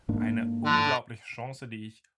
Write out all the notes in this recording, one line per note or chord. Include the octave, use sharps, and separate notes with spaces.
G#2 A#3 D4
D3